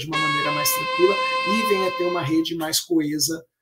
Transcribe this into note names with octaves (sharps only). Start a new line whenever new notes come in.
C#5
C5